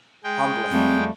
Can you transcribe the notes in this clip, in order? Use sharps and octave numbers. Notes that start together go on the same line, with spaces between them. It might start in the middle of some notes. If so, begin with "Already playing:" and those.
G#3 G5
F2 G3 A3 C4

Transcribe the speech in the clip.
Humbling.